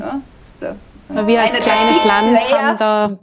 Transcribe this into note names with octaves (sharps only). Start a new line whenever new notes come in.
D#4
A3 C4 A4